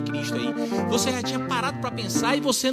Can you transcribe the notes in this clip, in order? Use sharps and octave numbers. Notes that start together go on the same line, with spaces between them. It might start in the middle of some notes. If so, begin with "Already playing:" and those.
Already playing: A#2 D3
D4
A#3
A#3
G3
G2 F3
G3
G2
C3 C4
F3
A#2
A#2
D3 A#3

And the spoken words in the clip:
Cristo aí, você já tinha parado para pensar e você